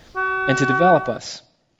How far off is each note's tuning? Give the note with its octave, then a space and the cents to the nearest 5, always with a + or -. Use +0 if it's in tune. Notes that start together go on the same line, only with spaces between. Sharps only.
F#4 +35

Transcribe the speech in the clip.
and to develop us.